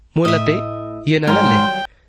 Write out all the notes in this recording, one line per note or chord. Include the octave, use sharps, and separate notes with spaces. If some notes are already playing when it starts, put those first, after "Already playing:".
A2 D#5 E5
G#2 D#3 F#3 G3 A#4 G5 A#5 C6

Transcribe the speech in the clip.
मोलते ये नल ले